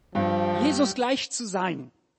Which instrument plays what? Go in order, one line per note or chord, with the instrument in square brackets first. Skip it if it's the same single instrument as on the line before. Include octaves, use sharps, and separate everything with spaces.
[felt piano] G2 [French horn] F3 [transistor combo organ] G3